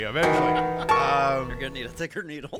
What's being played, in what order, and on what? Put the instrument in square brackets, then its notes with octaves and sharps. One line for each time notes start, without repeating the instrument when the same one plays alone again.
[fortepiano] D#3 [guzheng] E3 F#4
[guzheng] A#4 [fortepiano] A5 C#6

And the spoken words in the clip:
Eventually. Um, You're going to need a thicker needle.